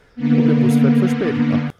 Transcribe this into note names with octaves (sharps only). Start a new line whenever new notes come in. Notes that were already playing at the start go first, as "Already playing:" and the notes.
D3 A#3 B3